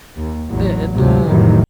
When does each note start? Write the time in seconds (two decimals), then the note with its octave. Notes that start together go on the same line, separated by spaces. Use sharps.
0.18 D#2
0.50 A1 E2 F#3
0.95 D2 G#2 C3 F#3
1.26 F1 A2 C3 D#3 E3 F#3